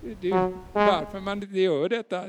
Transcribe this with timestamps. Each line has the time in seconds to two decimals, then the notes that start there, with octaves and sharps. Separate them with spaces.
0.31 F#3
0.76 G#3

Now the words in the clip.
det, varför man inte gör detta.